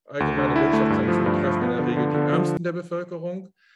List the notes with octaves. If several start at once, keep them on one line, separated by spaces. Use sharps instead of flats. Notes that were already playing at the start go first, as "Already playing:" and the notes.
D2
D3
E4
A3
G2
F3
G2
F3
B3
D3
D3
D3
F3